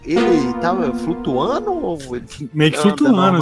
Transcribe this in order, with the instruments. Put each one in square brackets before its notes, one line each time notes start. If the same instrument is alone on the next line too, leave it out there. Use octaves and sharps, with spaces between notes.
[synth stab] A#3 B3 F4